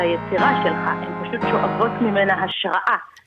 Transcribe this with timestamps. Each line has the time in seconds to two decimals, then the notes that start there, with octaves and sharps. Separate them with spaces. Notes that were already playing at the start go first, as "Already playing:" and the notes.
Already playing: A#1 A#2 G#3 A#5
0.38 G#2 F3 G#3 C4 G#5
1.41 G#1 G#2 D#3 F#3 A#5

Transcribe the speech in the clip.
היצירה שלך, הן פשוט שואבות ממנה השראה.